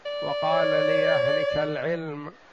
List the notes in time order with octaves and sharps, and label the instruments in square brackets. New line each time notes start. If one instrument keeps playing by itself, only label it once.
[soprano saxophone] D5
[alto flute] C#5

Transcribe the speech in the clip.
وقال ليهنك العلم